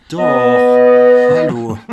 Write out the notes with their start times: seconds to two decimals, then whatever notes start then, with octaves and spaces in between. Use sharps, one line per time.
0.18 B3 D#5